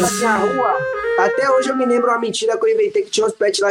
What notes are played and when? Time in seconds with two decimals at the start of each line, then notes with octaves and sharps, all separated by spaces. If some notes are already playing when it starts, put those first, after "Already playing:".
Already playing: G#4
0.73 C5
0.94 G#4
1.04 A#4
1.33 C5
1.49 G#4
1.65 C4